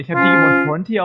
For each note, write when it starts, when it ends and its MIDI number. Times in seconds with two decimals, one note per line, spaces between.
0.14 0.67 53
0.14 0.67 61
0.14 0.67 65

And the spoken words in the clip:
ich habe Digimon Frontier